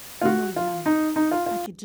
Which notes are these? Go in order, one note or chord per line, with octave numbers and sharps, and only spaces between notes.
F4
F#4
F4
D#4
D#4
F4
F4